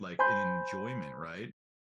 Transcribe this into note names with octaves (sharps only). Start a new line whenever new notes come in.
C5 G#5 B5 C6 G6